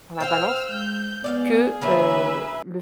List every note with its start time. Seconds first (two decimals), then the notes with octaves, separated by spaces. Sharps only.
0.20 C5 F5 G5 E6 F6
0.69 G#3 G6
1.24 B3 G#4 D5 E5 F5
1.81 D3 F#3 A#3 A#4 B4 E5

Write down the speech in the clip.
dans la balance que le